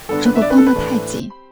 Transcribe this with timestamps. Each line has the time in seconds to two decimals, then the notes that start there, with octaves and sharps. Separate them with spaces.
0.09 G2 D3 B3 D4 A4
0.25 B4
0.36 E5
0.42 D5
0.50 B4
0.58 A4
0.67 B4
0.75 A2 E3 A3 D4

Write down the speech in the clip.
如果绷得太紧，